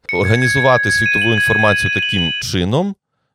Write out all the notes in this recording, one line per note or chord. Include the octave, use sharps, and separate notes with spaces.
C#7
G#6
G#6
C#7
G#6
G#6
D#7
F#7
G#6
G#6
G#6
D#7
F#7
F#7